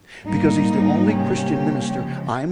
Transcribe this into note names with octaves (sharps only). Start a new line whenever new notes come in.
G#2 G3 A#3 D#4
C3 G3 A#3 C#4 G4
C#3 F3 G#3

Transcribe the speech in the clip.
because he's the only Christian minister I'm